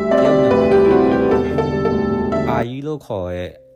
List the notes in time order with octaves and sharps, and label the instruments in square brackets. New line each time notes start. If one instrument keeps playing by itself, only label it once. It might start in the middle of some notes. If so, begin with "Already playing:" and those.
Already playing: [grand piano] D2 G3 [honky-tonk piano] E5
[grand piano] C4 [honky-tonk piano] D5
[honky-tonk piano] E5
D5
[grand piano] C3
[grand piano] D2 [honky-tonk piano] B4
[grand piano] G3 [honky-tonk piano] G4
[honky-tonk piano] E4
[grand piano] C4 [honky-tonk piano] F#4
[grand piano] C3 [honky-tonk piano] G4
[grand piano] E1 [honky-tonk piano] A4
[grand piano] D3
[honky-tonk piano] A4
[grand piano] G3
[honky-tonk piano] A4
[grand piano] D2
E1
[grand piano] D3 [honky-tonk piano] E5